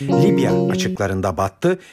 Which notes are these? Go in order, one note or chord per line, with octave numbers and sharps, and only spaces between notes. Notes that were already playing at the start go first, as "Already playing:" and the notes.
Already playing: C#3
F#3 C#4 F4 A#4
C#3
F#3 C#4 F4 A#4
F#3